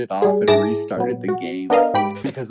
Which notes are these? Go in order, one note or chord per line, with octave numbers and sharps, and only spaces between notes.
G3 G#4
G#2 E4 G#4 A5 D6 A#6
A#2 F#3 B3
F#4
B3 D4 A#4 D#5 F5
G#2 G4 B5 D7